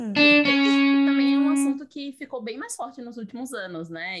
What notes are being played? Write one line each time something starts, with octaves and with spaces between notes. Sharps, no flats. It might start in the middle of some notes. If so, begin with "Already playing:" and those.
D4
C#4